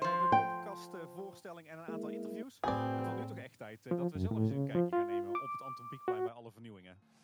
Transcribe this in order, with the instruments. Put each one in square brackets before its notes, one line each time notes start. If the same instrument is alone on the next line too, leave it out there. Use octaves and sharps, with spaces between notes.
[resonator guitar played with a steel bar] F3 C5
[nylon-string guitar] G5
[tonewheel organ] G#3 A#3 E4
[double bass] A2 C4 [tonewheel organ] F#4 B4 G5 [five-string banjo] G#4 D5
[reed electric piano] F3
F#2
A2
C#3
F3
F4
D6
F#4